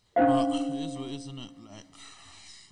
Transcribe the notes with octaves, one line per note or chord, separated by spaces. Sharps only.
C#4 D4 C5 F5